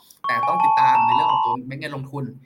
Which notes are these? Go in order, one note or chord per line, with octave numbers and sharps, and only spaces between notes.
C#6
G#5
A5
A5
A#5
B5
C6